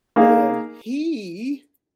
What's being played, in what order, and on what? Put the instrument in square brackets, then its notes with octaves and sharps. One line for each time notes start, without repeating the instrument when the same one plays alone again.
[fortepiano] A#3 D#4 G#4 F5